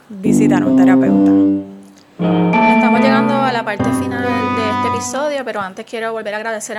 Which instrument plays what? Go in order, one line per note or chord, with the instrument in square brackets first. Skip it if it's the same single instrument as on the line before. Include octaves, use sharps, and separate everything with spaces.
[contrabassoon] G1
C3
G2
[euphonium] G#2 [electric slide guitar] F3 A#4 D#5
[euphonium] A3 [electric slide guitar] A#3 E5 [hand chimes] A5 D7
[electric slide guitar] C3 B3 B4
[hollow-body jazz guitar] G2 B2 C4
[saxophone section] B3